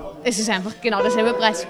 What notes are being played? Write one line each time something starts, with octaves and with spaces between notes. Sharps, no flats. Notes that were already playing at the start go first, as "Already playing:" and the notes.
B4
B4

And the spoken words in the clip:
es ist einfach genau derselbe Preis.